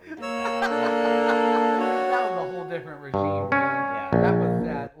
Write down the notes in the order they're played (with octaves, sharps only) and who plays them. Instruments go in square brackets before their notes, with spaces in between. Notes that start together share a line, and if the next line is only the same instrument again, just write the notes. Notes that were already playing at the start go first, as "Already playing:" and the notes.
[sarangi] A#3 [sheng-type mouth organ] C#5 E6
[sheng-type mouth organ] D4 A4
[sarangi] F#4 [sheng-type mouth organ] C#5
[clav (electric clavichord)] G2
C#4
A#1